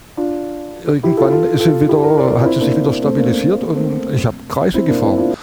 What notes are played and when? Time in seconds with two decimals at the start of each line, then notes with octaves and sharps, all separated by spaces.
0.17 D4 F4
1.03 E4 G4
1.17 F4 A4
1.32 F4 A4
1.60 F4 A4
1.89 E4 G4
2.03 G4 A#4
2.17 A#4 D5
2.40 F4
2.46 C4 E4
2.61 A#3 D4
3.03 A3 C4
3.17 A#3 D4
3.32 A#3
3.46 A3
3.60 A#3
3.74 A3 C4
4.74 C4 E4
4.88 A#3 D4
5.03 C4 E4
5.18 D4 F4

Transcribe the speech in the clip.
Irgendwann ist sie wieder, hat sie sich wieder stabilisiert und ich habe Kreise gefahren.